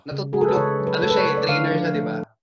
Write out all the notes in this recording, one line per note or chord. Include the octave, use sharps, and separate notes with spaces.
C#3
G#3 G#4
A4
B4
C#3 C#5
F#3
B4
A3 A4
B4
C#5
C#3
D5
D3 F5
F3
A3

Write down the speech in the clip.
natutulog, ano siya eh, trainer siya, di ba?